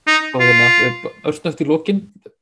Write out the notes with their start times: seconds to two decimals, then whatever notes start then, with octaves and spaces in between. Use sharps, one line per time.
0.07 D#4
0.40 F4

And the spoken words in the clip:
og hérna, öllsnöft í lókinn,